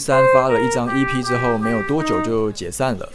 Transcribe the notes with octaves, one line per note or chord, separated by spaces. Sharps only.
C5
A#4
G4
G4
G4
D#4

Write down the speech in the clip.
三发了一张 EP 之后，没有多久就解散了。